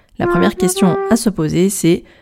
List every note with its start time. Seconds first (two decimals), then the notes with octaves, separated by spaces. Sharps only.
0.21 F4
0.57 F#4
0.75 G4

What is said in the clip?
La première question à se poser c'est